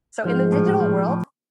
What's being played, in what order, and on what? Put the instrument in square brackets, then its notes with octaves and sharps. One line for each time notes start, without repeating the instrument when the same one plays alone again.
[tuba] G#2 [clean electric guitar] F3
[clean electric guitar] A2
F3
A2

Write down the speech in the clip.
So in the digital world,